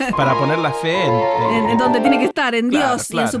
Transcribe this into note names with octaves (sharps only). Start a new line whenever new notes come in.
F4 A#4 D#5 G#5 C6
B5
C6
F4 A4 C#5 B5
B5
A#5
A#5
B5
C6
B5
A#5
A3 D4 G4 C5 A#5
A5
F5